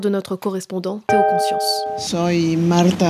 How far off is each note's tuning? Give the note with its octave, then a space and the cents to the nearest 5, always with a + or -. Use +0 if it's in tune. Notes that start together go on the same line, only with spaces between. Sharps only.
G#4 +40 D#5 +0 G5 +0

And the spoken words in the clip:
de notre correspondant Théo Conscience.